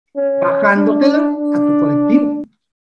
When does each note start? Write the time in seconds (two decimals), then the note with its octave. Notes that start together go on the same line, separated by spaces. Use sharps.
0.17 C#4
0.77 D4
1.37 D4